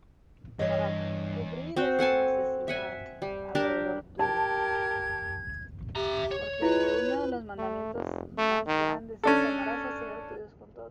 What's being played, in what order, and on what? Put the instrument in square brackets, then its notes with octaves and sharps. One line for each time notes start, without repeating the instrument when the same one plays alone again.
[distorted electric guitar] E2 [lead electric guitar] G2 [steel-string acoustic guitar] C#5 D#5
[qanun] C4 F#4 C5
A4 F#5 G#5 A5
E5 F#5 G#5
G3
D4 G4 A#4 A5
[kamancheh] G4 A#4 [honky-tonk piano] A5 [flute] G#6
[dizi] G4 [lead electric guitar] E5 A#5
[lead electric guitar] C#5
[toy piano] E4 F4 [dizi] B4
[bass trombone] A3
F1
A3
D#3
[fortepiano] C#4 D4 A4